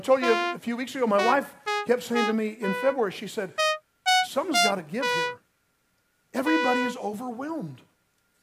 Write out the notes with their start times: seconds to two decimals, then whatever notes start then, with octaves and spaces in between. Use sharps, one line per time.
0.23 F4
1.18 F#4
1.67 G#4
2.15 G#4
2.63 B4
3.59 D#5
4.07 F#5
4.54 F5
5.02 B4
6.46 B4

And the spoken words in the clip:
told you a few weeks ago, my wife kept saying to me in February, she said, something's got to give here. Everybody is overwhelmed.